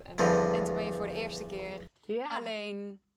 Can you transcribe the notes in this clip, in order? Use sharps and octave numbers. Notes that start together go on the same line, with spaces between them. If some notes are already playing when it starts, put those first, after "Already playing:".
E2 G2 D3 E3 F3